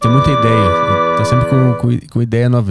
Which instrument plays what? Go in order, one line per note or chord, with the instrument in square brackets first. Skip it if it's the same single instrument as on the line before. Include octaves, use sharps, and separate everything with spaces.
[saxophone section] E2 B4 D5 [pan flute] D6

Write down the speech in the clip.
tem muita ideia. E tá sempre com, com, com ideia nova.